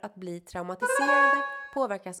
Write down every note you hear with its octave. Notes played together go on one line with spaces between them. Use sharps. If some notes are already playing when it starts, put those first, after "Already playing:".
B4
C5
C#5
G#5
C#5